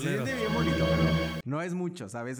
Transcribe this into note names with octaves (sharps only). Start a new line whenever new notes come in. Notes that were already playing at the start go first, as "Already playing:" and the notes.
D#2 E3 C#5 C#6 G6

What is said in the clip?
Se siente bien bonito, pero no es mucho, ¿sabes?